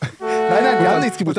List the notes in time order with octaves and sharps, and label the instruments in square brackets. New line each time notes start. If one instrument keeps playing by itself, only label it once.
[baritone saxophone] A3 [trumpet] F#4